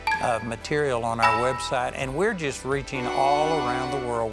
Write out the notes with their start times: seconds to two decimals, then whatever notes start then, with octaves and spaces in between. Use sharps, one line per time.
0.07 A5 G#6
1.23 G#5 B5 E6 A#6
2.95 D4 F#4 B4 F#5